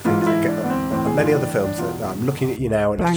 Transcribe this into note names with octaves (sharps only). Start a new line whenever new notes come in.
G#2 E3 F4
F4
E4
D4
B3
C4
A2 E3 C4
G#4
F4
D4
D4
E2 B2 F4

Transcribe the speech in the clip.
things that get, uh, many other films that I'm looking at you now and it's